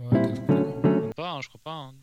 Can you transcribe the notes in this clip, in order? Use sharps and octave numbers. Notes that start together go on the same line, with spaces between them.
A#2 G3 C4 E4
D3 F#3 A3 C#4
D3 F#3 A3 C#4